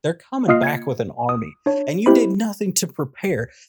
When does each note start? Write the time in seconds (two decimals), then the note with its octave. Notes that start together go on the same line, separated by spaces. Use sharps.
0.48 A#3 F4 D#5 D#6 F6 C7
0.63 G#6 C#7
1.29 D#6
1.66 D4 C#5
2.06 C4 E4 G4 C5 D#5 B5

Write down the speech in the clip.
They're coming back with an army and you did nothing to prepare.